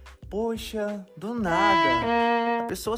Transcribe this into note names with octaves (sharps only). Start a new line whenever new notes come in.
E4
A#3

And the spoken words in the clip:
Poxa, do nada. A pessoa